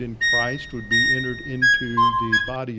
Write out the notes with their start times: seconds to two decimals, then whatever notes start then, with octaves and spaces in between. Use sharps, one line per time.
0.21 A#6
0.91 A#6
1.62 G#6
1.97 C6
2.32 G#6